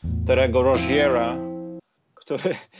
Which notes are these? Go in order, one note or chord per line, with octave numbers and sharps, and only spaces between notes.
E2 A2
F3 C4 E4